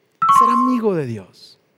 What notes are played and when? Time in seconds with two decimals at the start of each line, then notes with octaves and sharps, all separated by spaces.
0.22 E6
0.29 C#6
0.36 C6